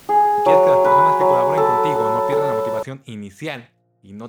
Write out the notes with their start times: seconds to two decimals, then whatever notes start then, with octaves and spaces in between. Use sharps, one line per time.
0.09 G#4
0.46 F#3
0.84 B4
1.21 F#3
1.57 A4
1.95 A4
2.32 A4